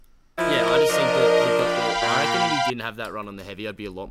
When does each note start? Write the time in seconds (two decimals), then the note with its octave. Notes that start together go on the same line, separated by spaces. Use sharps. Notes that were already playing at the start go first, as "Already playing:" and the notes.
0.38 F3 E4 A#4 D#5
0.90 F3 D4
1.54 F5 G5 B5
2.02 A#2